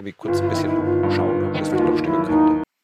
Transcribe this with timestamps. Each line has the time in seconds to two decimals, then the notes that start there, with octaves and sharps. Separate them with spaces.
0.23 E4
0.28 G1 F4
0.41 F4
0.48 E4
0.54 D#3
0.66 E4
0.79 G1
0.84 F4
1.03 G2
1.28 G1
1.54 D#3
1.72 F#4
1.79 D#2 F4
2.04 F#3 E4
2.29 D#2 D#4